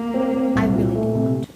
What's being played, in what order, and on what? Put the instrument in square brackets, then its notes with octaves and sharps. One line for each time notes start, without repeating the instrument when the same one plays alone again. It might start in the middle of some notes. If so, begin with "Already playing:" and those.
Already playing: [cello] A#3
[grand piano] C4
C4
C2
A#2
A3
C3